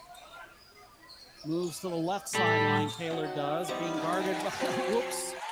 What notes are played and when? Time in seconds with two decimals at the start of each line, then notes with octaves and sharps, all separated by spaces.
2.35 A2 G3 A4
3.11 D#3 F#3
3.68 D#3 F3 G3 B3 D#4 E4
4.60 F3 F#3 C4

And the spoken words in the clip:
Moves to the left sideline. Taylor does. Being guarded by, whoops,